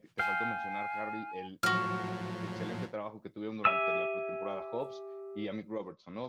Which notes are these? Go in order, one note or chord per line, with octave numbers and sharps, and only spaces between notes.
F5 G5 G#5
A2 F3 F#3 F#4 F6
G4 E5 G#5 E6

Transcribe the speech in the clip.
te faltó mencionar, Harry, el excelente trabajo que tuvieron durante la pretemporada Hobbs y Amick Robertson, ¿no?